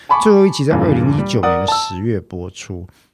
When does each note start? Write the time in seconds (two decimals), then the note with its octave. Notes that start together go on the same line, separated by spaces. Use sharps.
0.09 G#5 A5 B5 C#6 D6
0.71 E2 G2 A#2 C#3
1.18 G3
1.43 A#4 D5 F#5 D#6
1.68 A5 E6